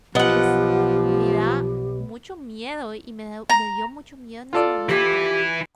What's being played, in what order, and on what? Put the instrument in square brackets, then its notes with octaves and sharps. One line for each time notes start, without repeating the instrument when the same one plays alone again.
[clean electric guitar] B1 D#5 [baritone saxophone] F3 [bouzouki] B3 F#5 [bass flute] G4
[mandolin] A#5
[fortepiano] F4 A4 D5
[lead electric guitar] E3 E4 [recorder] G4